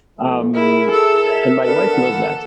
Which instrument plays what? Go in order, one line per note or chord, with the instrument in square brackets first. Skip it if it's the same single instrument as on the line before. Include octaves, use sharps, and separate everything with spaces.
[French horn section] E3 F3 A3
[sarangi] E4 [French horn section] G#4 [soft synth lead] A#4
[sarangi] A4 [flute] E6
[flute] E5
[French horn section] B3 D4 [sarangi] A4 [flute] B4
[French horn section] D3 E3 A#3 [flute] F#5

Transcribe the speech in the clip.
um, and my wife knows that.